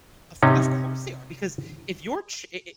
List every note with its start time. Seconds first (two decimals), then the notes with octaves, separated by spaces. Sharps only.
0.43 C3 C#4 D#4